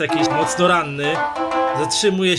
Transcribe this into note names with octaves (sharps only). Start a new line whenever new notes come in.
E4 G#4
C4 E4
B3 D4
B2 B3 C4
C4
B3 D4
C4 E4
C4 E4
E3 A3